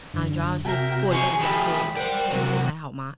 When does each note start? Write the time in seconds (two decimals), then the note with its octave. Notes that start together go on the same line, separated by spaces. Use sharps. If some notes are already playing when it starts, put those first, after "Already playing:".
0.14 F#2 D3
0.65 C3 F#4 A#4 E5 G5
1.11 F3 D#4 G#4 C6 C#6
1.40 F3 A3 G4 G5 B5 D#6
1.96 G3 A#4 C5 F#5 G5
2.31 C3 F#3 F#4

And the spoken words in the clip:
然后你就要是过一阵子再说，所以你现在还好吗？